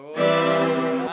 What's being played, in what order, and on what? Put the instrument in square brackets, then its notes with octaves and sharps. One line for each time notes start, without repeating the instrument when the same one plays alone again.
[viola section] E3 G3 C4 D5 E5